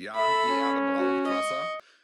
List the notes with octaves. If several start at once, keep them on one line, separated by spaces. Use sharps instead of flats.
A4 E5 B5
C#4
F#4
D#5 C#6